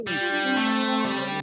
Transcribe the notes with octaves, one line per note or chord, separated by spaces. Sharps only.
G3
F4
D4
C4
A3
G3